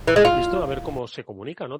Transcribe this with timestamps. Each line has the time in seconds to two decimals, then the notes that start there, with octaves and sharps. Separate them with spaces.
0.08 E3
0.16 G#3
0.25 F4